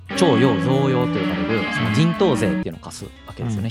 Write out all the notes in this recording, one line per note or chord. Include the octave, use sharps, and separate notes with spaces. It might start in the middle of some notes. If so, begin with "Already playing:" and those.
G3 C#4
F#3
F3
E3
D4
F#3
G3
G#3
A#3
A3
G#3
A3
G3 D#4
F#3